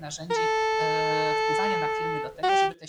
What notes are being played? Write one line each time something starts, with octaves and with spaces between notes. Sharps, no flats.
A#4
A4
F#4
G4